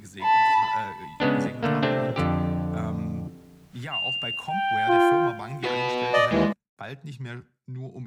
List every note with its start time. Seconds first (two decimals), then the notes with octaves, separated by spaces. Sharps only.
0.22 A5 B5
1.20 C#3 G#3 B3 D4
1.63 D3 A3 A#3
1.83 C3 A3 C4 D4
2.16 F2 D3 G4
3.92 F7
4.47 G5
4.88 F4
5.64 F#4 B4
6.13 D5 D#5
6.32 D#2 E3 G#3